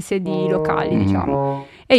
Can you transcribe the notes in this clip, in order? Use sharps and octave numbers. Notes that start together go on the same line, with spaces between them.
D#3
C#3